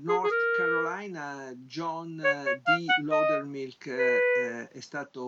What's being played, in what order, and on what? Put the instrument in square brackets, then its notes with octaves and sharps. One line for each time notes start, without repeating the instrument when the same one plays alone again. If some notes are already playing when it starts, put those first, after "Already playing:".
[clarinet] G#4
G#4
A#4
C#5
C#5
F5
F#5
D#5
B4